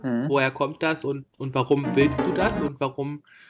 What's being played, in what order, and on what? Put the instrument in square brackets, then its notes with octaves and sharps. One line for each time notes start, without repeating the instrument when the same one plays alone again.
[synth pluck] F#3 A#3 D4 D#4
D#2 C3 D#4 C6 B6 C7
B3 C#4 D4 G4 A4
G1 C2 G#3 F4 D#5 A#5
F#3 G#3 B3 D#4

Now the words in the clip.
Mhm. Woher kommt das und, und warum willst du das und warum